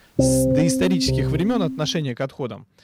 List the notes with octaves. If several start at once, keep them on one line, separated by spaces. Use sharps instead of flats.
C2 C3 C4
C2 C3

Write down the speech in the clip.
с доисторических времен отношение к отходам